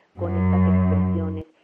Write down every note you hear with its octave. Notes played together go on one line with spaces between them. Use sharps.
F#2